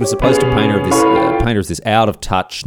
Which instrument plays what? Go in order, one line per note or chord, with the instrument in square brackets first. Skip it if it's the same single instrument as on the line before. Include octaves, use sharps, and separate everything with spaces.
[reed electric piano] G4 C#5
[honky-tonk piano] B3 C#4 G#4
[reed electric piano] B2
[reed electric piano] E4 A4 B5 [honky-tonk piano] B4 C#5 F5
[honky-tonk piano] F4 G5